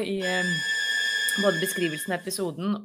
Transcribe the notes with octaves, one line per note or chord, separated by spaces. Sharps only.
G#6 A6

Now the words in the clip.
i eh, både beskrivelsen av episoden